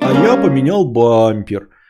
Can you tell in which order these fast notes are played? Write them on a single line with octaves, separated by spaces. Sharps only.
D4 G3 G#3 A#3 C#4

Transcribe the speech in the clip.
А я поменял бампер.